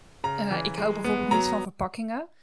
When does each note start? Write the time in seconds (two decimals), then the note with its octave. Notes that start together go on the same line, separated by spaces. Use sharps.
0.24 C#3 A#5
0.51 E3
0.78 G#3
1.04 B3
1.31 F#3 A#5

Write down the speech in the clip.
Eh, ik hou bijvoorbeeld niet van verpakkingen.